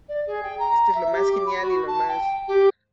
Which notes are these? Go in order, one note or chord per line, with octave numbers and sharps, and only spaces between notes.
D5
G#4
G5
A#5
E5
G4
D6
B5
F#4
A5
G5
G4